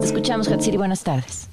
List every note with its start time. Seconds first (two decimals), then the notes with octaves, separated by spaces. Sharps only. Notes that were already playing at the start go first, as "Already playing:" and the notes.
Already playing: D3 A3 D#4 A4 C5
0.46 D3 A3 D#4 A4 C5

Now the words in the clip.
Te escuchamos, Hatsiri. Buenas tardes.